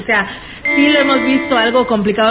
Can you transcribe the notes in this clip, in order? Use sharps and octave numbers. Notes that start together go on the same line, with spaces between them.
D4 E4 C7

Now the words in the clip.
sea, sí lo hemos visto algo complicado,